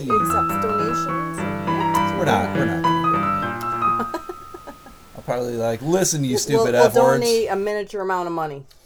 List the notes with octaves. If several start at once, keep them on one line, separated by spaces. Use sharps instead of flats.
D#6
E3
E6
G2 E6
E6
E3
E6
E3 C#6
G2
E3 B5
A#5
G2 B5
G2
E3
E3 B5
D#6
G2
E6
A#2 G6
E6
A#2
D#6